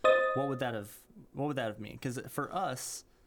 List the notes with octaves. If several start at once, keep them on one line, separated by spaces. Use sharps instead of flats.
C5 D#5 D#6 A6